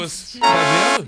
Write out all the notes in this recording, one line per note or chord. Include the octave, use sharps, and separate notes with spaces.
A3 C#4 F4 A#5